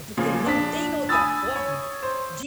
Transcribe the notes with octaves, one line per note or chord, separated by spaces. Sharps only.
A#2 C#3 F3
D4 B6
G#5 B5 D#6 E6 A6
C#5
C5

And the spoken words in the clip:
porque não tem outra forma de